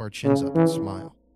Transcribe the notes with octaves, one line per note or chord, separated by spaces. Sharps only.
C#3
E3